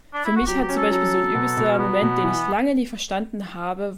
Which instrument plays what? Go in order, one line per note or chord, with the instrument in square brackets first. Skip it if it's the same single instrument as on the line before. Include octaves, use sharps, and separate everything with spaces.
[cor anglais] D4
E4
F#4
[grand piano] F#3 [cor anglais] G4
[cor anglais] G4
[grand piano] C#4
[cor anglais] A4
[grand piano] F#3 [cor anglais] A4
[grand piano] F#3
B2
B2
[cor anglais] C#4
[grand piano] F#3 [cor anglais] B3
[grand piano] B2
E3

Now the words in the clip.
Für mich hat zum Beispiel so ein übelster Moment, den ich lange nie verstanden habe,